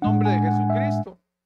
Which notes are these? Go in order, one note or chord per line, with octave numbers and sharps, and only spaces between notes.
A2 G#3 D4 F#5
G#5
F#5
E5